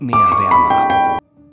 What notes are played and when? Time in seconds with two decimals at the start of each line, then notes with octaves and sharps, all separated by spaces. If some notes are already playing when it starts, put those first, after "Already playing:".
0.13 D6
0.32 C#6
0.51 B5
0.70 G5
0.90 G5